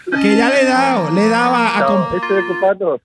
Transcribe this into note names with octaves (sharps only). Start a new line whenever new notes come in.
C#4 D#5 A5
F3 A#3
F4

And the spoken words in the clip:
Que ya le he dado, le he dado a, a No, estoy ocupado.